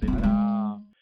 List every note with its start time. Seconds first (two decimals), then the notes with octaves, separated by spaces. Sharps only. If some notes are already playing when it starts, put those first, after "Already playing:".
0.02 A3
0.08 B3
0.13 F4
0.18 A3
0.23 G#3